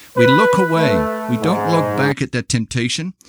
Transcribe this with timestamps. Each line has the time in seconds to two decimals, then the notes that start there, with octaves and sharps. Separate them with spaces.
0.17 B4
0.77 A3
1.41 G#2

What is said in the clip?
We look away. We don't look back at that temptation.